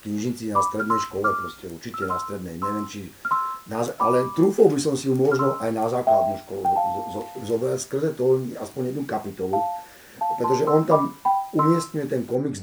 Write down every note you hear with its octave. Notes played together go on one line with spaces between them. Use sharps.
B5 D6
F6
C6 E6
D6 F6
E6
F6
C6 E6
C6 E6
F6
C6 E6
B5 D6
F6
C6 E6
E5 G5
G5
F5 A5
F5 A5
F5 A5
A5 C6
C6 E6
B5 D6
G5 B5
C6 E6